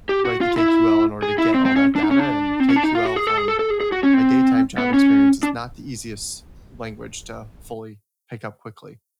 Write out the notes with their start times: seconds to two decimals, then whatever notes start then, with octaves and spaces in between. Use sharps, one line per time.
0.09 G4
0.25 F#4
0.41 F4
0.58 E4
1.22 G#4
1.38 E4
1.54 C4
1.65 C4
1.76 C#4
1.96 D4
2.03 D#4
2.11 C#4
2.19 D4
2.60 C4
2.69 C#4
2.76 D4
2.84 D#4
2.95 F4
3.05 F#4
3.16 G#4
3.27 A4
3.38 G#4
3.48 A4
3.59 A4
3.70 G#4
3.80 G#4
3.92 F#4
4.03 C#4
4.14 C4
4.78 B3
4.94 C#4
5.43 D4